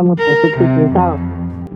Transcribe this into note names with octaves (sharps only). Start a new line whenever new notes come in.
A#4
C3
F2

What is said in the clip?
mau skripsi misal